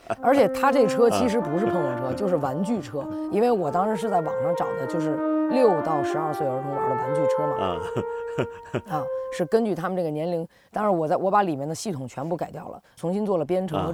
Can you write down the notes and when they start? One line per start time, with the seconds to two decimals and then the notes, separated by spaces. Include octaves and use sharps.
0.18 C4
1.11 D4
1.43 F4
1.74 D4
2.05 C4
2.36 D4
2.98 D#4
3.29 G4
3.61 A4
3.92 A#4
4.23 C5
4.54 A#4
4.85 D#4
5.16 D#4
5.48 D4
5.78 F4
6.10 G4
6.41 G4
6.72 A4
7.03 C5
7.34 A4
7.65 A#4
8.90 C5